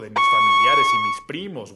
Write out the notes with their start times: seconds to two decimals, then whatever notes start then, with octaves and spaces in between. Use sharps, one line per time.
0.16 C#6